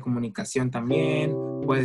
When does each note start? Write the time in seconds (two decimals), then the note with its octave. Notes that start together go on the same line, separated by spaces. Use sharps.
0.89 C3 C4 E4 G4 C#5
1.63 D3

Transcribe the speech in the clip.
comunicación también, puedes